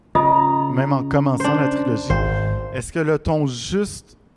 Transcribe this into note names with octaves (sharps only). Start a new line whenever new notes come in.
C#3 F4 D#5 A#5 D#6
D4 C5
G#1 C5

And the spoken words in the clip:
même en commençant la trilogie, est-ce que le ton juste